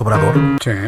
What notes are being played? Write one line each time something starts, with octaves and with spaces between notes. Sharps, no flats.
D#3
C#3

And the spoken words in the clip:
Obrador. Sí.